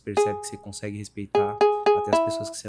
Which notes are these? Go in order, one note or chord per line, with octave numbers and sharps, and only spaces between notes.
G#4
G#4
G#4
G#4
E4